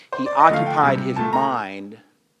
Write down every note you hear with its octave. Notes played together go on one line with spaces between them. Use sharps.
C5
D5
D#5
D3 F3 A3 F5
G5
C3 G3
A#2 A3 A5
A#5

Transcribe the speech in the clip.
He occupied his mind